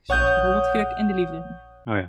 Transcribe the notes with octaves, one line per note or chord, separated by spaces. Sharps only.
A#1 C#5 F#5 D#6 G6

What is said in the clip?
Zoals bijvoorbeeld geluk in de liefde. Oh ja.